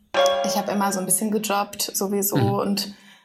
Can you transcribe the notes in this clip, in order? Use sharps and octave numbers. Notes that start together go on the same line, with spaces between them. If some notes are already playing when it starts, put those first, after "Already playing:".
G3 C#5 F5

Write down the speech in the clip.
ich habe immer so ein bisschen gejobbt sowieso mhm. und